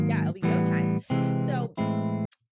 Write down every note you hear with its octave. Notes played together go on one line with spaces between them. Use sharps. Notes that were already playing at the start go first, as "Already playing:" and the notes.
Already playing: G#2 D#3 F#3 A#3
A2 E3 G3 B3
C3 E3 G#3 C4
A2 E3 G#3 C4 E4